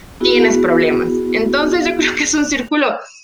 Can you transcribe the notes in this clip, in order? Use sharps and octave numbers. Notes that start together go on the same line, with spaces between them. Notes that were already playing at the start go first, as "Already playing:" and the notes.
B3 E4 F#4 G#4